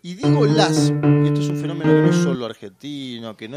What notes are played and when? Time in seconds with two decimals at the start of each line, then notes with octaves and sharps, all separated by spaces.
0.23 D3
0.49 D#3
0.76 D3
1.03 D3
1.84 D#3
2.04 F3